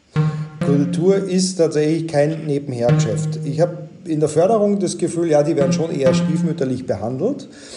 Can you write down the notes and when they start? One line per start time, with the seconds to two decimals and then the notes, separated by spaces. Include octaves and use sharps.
0.16 D#3
0.61 F3
2.89 D#3
5.61 F3
6.06 F3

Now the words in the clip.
Kultur ist tatsächlich kein Nebenhergeschäft. Ich habe in der Förderung das Gefühl, ja, die werden schon eher stiefmütterlich behandelt,